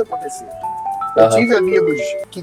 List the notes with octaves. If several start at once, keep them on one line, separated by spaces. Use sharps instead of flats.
F#5
E5
A5
G5
E6
C#7
F#4
A4
C7
D5